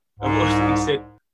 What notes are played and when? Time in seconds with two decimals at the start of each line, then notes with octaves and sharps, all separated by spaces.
0.19 C2 G#2